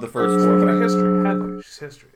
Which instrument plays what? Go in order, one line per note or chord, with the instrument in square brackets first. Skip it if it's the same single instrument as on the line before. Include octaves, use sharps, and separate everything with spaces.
[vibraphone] F#3 D4 G#4 C5 E6